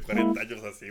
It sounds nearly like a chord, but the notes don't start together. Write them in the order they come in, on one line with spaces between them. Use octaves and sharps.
G#3 A#3 E4